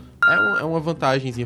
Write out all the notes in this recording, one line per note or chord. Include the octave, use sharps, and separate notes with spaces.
F6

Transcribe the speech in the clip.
É, um, é uma vantagemzinha.